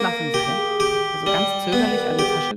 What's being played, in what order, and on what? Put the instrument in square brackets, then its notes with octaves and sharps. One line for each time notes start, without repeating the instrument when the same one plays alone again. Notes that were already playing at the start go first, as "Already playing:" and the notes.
Already playing: [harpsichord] A#3
[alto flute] A#4
[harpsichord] G4 [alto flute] A#4
[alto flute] G#4
[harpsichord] G4
G3
[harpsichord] B3 [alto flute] B4
[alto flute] A#4
[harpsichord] G4 [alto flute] G#4